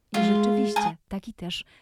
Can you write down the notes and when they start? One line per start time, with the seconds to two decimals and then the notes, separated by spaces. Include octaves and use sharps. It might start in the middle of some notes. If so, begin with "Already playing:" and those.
0.14 G#3 F4
0.76 G#4